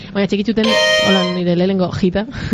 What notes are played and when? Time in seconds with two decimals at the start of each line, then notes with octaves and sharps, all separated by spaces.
0.65 A#4 C5 D#5 C6